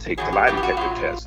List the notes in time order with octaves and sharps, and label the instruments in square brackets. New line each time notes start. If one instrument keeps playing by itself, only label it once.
[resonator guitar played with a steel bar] E2 B2 F#3 G#4
G4
F#2 C#3 E3 G4
G4
F#4
A2 F#3 F4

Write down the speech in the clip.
take the lie detector test,